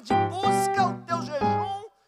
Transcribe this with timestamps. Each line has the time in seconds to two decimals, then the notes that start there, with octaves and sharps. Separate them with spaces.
0.10 G#2 F3 G4 G5
0.43 B2 G3 G4 G5
0.77 B2 G3
1.10 B2 G3
1.41 G#2 G3 G#4 G#5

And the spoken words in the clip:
de busca, o teu jejum,